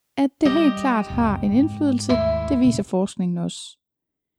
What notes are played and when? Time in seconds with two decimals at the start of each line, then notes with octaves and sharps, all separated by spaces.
0.45 G3 G4 D#5
1.10 F#1 C#2 C3
1.52 G#2
2.09 D#2 G#2 A3 E4 C6
2.64 A#2 C#3